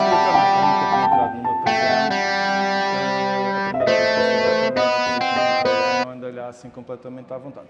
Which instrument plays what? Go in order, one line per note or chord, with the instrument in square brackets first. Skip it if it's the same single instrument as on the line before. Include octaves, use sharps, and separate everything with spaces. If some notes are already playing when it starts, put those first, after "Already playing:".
Already playing: [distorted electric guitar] G3 [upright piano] E5 F#5
[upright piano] A5
G5
A5
G5
A5
G5
G5
A5
[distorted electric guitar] A3 [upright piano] G5
[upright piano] E5
F#5
[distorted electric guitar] G3
[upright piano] E5
D#5
[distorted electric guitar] A3 [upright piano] C5
[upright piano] B4
C5
[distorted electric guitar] B3 [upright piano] D#5
[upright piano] F#5
[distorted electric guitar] C4
[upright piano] D#5
[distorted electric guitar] B3 [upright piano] C5